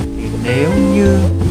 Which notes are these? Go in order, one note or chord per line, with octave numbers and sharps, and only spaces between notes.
C#4
F2